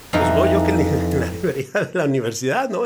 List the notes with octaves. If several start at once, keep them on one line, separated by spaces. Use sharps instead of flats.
F2 E3 D#4